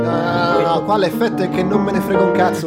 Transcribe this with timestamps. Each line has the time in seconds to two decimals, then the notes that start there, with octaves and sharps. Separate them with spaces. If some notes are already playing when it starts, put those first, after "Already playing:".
Already playing: A#3 A#4 D5
0.11 D3
0.31 D2
0.51 D#3 G#4 C5
0.72 D#3
0.93 D#3
1.13 A#3
1.32 D3
1.53 D#2
1.74 G3
1.94 G3
2.13 F3 A#4 D5
2.34 G#2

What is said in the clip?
No, no, no, no, qua l'effetto è che non me ne frega un cazzo.